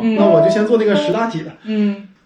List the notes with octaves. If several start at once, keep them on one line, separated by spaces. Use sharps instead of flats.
D4
E4
D4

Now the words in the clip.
嗯那我就先做那个识大体的，嗯